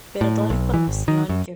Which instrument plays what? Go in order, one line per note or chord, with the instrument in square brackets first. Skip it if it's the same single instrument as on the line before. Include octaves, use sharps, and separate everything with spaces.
[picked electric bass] A2
B1
E3
G#1
D#3
F#2